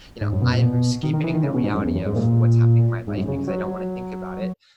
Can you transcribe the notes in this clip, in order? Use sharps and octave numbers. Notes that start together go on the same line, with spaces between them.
G#2
F#2
B2
A#2
B2
D#3
D#3
E3
D#3
C#3
B2
G#2
F#2
E2
F#2
G#2
A#2
G#2
F#2
C#3
F#3
F#3